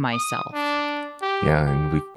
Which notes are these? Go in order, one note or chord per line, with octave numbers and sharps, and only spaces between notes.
D#6
D4
G4
G4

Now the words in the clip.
myself. Yeah, and we